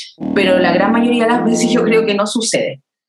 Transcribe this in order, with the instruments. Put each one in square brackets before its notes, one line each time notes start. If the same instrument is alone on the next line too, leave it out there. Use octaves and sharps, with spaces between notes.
[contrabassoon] D#1 [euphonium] D#3
[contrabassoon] F2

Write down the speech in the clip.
pero la gran mayoría de las veces yo creo que no sucede.